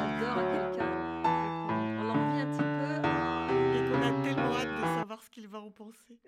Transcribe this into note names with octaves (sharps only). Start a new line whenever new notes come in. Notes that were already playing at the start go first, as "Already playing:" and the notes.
Already playing: D2
F#3
E2
E3 A5
A2
D3
D3
E2
C3
C#3
D#2
E3